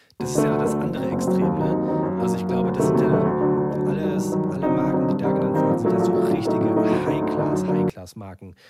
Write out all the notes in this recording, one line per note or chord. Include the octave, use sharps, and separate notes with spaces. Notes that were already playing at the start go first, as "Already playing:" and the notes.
D2
D3 A3
D2
D3 A3
F#1
F#2 F#3 C4
F#1
F#2 F#3 C4
D#2
D#3 F#3 C4 D#4
D#2
D#3 F#3 C4 D#4
F#2
F#3 A#3
F#2
F#3 A#3
D2
C3 D#3 F#3 A3
D2
C3 D#3 F#3 A3
D2
D3 F#3
D2
D3 F#3
G2
D#3 F#3
G2
D#3 F#3
F#2
D3 F#3 C4 D#4
F#2
D3 F#3 C4 D#4
G2
D#3 G3 C4 D#4
G2
D#3 G3 C4 D#4
A#1
A#2 F#3 A3
A#1
A#2 F#3 A3
A2
F#3 A3 D#4
A2
F#3 A3 D#4
D2
D3 A3 D#4
D2
D3 A3 D#4
F#2
D3 F#3 A#3